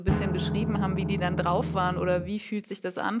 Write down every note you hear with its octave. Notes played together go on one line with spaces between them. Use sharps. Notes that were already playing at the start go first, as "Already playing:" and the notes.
E2 D3 G#3